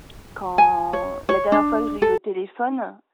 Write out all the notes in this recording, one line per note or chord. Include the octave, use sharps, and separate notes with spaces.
G#5
C#5
C#5
D4
A4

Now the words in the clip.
quand la dernière fois que je l'ai eu au téléphone,